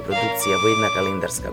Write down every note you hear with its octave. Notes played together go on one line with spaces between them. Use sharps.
A#4 F5
D6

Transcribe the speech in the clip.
продукција во една календарска